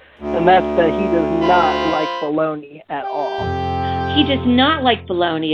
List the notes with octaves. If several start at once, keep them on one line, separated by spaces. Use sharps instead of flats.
D2
F4 C5 B5
G4 G5
F2 C3